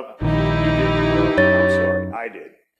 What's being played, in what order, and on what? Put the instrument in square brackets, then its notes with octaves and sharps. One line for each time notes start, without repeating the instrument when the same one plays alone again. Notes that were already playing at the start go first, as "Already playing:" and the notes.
[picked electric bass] A#1 D#3 [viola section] D#4 E4 G4
[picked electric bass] F#2 [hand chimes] C#5 A6